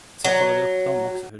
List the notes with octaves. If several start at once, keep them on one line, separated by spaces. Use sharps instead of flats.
F#3